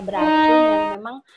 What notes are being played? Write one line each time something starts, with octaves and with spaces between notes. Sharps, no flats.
D#4